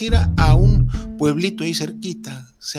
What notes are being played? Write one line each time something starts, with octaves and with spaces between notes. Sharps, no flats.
E2 G2
E1 C2
A3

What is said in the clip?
ir a, un pueblito ahí cerquita, se